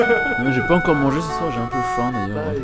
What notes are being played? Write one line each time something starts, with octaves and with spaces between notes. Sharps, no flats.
F#5
F#5
A3
F#4
F#4
F#4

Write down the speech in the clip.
Non, j'ai pas encore mangé ce soir, j'ai un peu faim d'ailleurs.